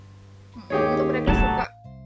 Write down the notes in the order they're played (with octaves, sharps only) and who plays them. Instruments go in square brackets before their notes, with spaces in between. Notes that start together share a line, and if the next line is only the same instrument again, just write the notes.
[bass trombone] D#2 [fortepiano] G4 G#4 C#5
[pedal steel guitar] F#3 A4 A5 [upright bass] A3